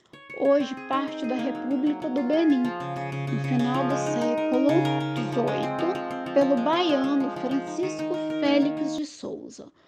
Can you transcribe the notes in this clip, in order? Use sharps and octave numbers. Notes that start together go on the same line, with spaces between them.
C#5
C#5
C#5
C4
G#4
D#4
C4
G#4
A#3
F#3
A#3
F#3
F#3
F4
G#4
F4
F3
C#3
C#3
C#3
C#3
C#3
C#3
F3
G#3
D#4
D#4
A#4
A#4
C#3
A#4
C#3
F3
F3
G#3
C4
F3
F3
C4
F3
F3
G#3
F3
G#3
G#3
F3
F3
F3
D#4
D#3
D#4
A#4
A#4
A#3
D#3
A#3